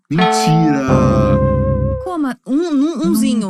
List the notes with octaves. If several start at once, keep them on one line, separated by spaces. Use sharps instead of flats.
A3 A4 F#5
C#2 G2 C3 C5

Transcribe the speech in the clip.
Mentira! Como? Um, um, umzinho.